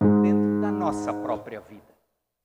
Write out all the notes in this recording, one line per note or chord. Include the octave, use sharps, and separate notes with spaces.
G#2 G#3